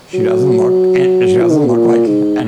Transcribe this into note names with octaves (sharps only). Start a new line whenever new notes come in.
F#3
F3
D#3
D3
B2
A#2
G#2